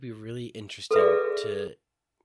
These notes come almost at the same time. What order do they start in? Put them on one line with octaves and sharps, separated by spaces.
A4 B4 E5 D5 G#4